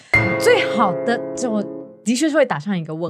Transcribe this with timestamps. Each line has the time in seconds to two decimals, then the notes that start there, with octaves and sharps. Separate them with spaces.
0.14 A2 C#3 F3 C7